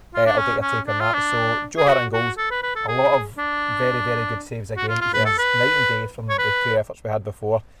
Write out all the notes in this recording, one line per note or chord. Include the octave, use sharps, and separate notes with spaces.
F4
D4
C#4
C#4
D4
F4
D4
G#4
F#4
F#4
A4
B4
B4
A4
G#4
D4
F#4
F4
F4
B4
A4
B4
C#5
B4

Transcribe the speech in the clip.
Uh, I'll get your take on that. So Joe Hart goals. A lot of very, very good saves again. He's yeah. night and day from the two efforts we had before